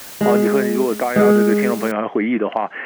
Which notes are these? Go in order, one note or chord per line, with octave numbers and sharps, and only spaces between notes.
G#3
G#3